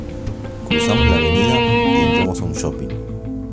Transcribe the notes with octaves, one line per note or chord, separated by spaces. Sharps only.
A#3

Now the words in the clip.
Cruzamos la avenida y entramos a un shopping.